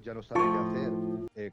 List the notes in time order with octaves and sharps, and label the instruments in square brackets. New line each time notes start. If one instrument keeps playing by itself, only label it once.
[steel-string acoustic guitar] A2 F3 [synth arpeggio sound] F4 A5 C#6